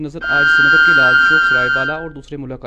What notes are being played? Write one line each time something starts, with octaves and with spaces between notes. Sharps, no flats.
F6 G6